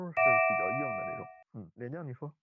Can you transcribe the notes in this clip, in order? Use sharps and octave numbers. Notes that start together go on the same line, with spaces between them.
E5 F#5 D6 A#6 D7 E7